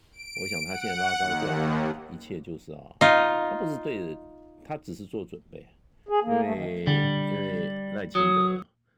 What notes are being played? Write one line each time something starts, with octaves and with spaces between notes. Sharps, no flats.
D7
F#5
D#2
D#4 F4
G#4
A#3
A3
D#3
D3 G3
F#3 D#6